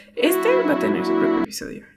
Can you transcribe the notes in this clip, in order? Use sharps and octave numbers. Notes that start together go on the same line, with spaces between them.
F#3 A#3 D4 E4 F#4
E4 F#4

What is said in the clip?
este va a tener su propio episodio.